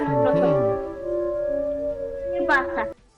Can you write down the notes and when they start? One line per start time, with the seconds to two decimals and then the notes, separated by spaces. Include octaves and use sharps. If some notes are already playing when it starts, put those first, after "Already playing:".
Already playing: A4
0.08 C#4 D5
0.24 C#4
0.39 G4
0.55 E4
0.70 C#5
0.85 C#5
1.01 F4 D5
1.17 C#5
1.32 C#5
1.48 C#4
1.63 C#4
1.78 A#4
1.94 C#5
2.09 C#5
2.24 F4
2.31 F5
2.40 E4 E5
2.55 C#5
2.71 E4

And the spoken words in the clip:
nuestro ujú. ¿Qué pasa?